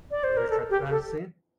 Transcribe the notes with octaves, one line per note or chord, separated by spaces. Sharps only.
D5
C5
A#4
A4
G4
A4